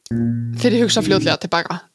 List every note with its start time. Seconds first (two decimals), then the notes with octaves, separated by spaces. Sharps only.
0.11 A#2
0.98 D#3
1.06 C#3
1.14 A#2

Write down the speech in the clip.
þegar ég hugsa fljóðlega tilbaka.